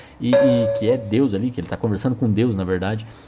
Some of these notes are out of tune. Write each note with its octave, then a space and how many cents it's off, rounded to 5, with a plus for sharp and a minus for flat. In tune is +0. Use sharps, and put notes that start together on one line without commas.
C#5 +20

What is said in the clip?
e, e que é Deus ali, que ele está conversando com Deus, na verdade